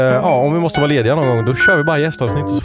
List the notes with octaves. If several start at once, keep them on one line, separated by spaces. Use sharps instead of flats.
G#3
D7
F#5
F4
F#6
G2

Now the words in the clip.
ja, om vi måste vara lediga någon gång då kör vi bara gästavsnitt och så